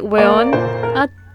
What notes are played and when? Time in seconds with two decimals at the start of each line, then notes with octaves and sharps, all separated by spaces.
0.18 A#3 D5
0.53 A#2 C5
0.83 A#4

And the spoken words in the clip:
weón. A-